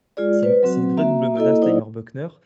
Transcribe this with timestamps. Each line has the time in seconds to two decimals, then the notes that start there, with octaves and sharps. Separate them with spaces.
0.17 G#3 F4 G#4 D5
0.43 B4 C5
0.63 F#3 C4 F#4
0.97 A#3 F#4 E5
1.35 A#3 E4 A4 D#5
1.62 F#3 D#4 E4 C5 D5